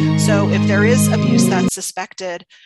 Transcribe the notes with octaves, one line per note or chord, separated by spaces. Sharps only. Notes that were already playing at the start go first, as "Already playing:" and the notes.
Already playing: G#2 D#3 G#3 A#5 C#6
C6 D#6
C3 F#3 A#3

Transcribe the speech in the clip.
So, if there is abuse that's suspected,